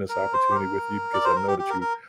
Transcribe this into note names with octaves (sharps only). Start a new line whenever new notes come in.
A#4
C5
G4
A#4
D5
C5
A#4
G4
G4
A#4
A#4